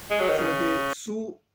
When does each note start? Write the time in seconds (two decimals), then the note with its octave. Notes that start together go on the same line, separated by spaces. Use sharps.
0.10 G#3
0.20 F#3
0.29 D#3
0.38 C#3